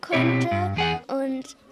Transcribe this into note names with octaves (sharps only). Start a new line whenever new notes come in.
B2 F3 C4 E4 G4 C#5
G2
E2 G#4 F#5